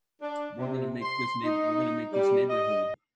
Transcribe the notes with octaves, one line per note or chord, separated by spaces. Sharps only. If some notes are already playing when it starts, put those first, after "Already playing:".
D4
C3
C6
D#4
G3
D#5